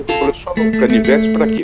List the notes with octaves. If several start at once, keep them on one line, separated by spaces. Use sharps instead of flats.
F4 A4
A3
A3
A3
A3